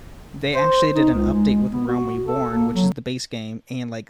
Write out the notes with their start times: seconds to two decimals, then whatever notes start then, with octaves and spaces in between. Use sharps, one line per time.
0.55 C5
0.95 D#4
1.14 C#2
1.33 G#3
1.71 B3
1.88 F#4
2.27 A4
2.54 A#3
2.75 F#3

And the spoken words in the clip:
they actually did an update with Realm Reborn, which is the base game, and like